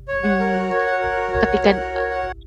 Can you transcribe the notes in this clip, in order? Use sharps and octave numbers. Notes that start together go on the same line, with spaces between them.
C#5
F#5
A#4
F#4
C#5
F#5
A#4
F#4
C#5
F#5
A#4
F#4
C#5
F#5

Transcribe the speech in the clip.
hmm, ketika